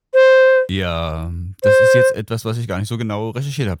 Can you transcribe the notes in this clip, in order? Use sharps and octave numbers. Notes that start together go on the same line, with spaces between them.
C5
C5